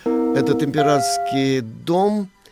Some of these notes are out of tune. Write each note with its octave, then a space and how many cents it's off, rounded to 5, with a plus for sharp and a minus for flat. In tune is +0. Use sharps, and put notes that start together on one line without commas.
B3 +45 E4 -25 A#4 +0
G4 +35 F5 -5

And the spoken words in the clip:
этот императорский дом